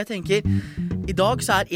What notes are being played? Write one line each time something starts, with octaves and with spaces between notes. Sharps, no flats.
D#3
G2
D3
F3
F#2
C#2
C2
E2
A1